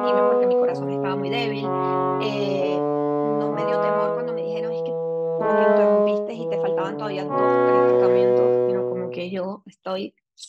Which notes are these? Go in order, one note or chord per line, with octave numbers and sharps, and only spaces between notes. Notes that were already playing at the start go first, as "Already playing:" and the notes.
Already playing: G#3 B3
C#3
F#3
D3
E3 G#3
G#3 A3
E3
D3
B2 C#4